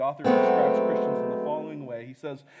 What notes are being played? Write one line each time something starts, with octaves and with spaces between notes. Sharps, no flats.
F#3 G#3 A3 B3 C4